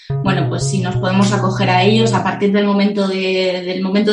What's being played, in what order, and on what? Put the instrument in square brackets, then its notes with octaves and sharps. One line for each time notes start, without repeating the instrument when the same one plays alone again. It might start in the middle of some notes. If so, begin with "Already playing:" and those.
[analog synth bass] C#3
C#3
B2
C#3
B2
B2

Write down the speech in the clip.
bueno, pues si nos podemos acoger a ellos a partir del momento de, del momento